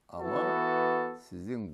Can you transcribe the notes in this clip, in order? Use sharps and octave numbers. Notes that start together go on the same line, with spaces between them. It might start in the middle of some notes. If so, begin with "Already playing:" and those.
E3 B3 F#4 A4